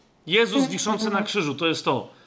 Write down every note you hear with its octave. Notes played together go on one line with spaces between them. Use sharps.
C#4
C4
A3
A3
G#3